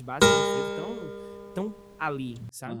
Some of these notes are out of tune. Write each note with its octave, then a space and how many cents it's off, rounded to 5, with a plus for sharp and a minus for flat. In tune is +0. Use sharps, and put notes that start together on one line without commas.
G3 +45 A#4 +0